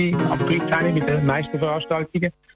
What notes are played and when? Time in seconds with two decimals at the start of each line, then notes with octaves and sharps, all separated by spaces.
0.13 C#3
0.19 C3 D#3
0.39 C#3 F3
0.60 D#3 F#3
0.80 G#3 C4
1.00 A#3 C#4